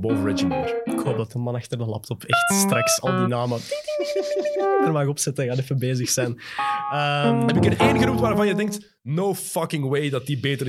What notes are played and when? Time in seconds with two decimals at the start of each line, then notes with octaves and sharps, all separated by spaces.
0.10 C#4 D#4
0.39 G2 C#4 C#5
0.51 C3 C5 G5 G#5
0.63 A#4 B4 F5
0.87 A#3 C4 E4
1.05 G2 A4 C#5 D5
2.33 F5
2.50 G3
2.72 E5
3.07 F#3
4.60 G4
6.59 G#5 C#6 D#6
7.24 A#3
7.56 F#2 A2 F3
7.80 E2 A#2 A3 F4 A4 G#5
8.34 G#3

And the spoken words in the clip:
boven Reggie Miller. Ik hoop dat de man achter de laptop echt straks al die namen er mag opzetten. Gaat even bezig zijn. Ehm, Heb ik er één genoemd waarvan je denkt, no fucking way dat die beter